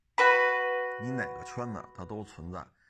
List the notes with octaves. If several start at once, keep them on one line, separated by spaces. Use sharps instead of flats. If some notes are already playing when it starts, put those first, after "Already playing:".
F#4 B4 B5